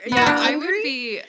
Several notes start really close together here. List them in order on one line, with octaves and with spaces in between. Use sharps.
B3 F#4 E4 D4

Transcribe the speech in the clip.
And yeah, you're I would be.